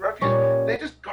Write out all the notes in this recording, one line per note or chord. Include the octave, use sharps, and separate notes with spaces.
A#2 G3 A#3 C#4 C#5